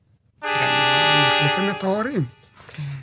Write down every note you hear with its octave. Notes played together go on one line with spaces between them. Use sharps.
D4 G4 G#4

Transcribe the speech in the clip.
גם מחליפים את ההורים. כן.